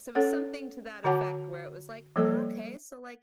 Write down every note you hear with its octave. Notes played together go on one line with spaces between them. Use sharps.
C#4 A4 C#5 F#5
D3 F#4 C#5 F#5 A5 D6
F3 G3 A#3 A4 D5